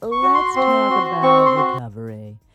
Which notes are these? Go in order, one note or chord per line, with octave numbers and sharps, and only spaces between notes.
C#6
F#4
C6
C4 C6
F#4
C4 C#6
C6
F#4